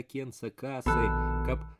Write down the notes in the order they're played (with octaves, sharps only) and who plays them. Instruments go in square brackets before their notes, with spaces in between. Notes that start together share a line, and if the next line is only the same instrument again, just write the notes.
[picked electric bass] A#1 D#3 [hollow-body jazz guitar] B2 A4 [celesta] B5 E6 F#6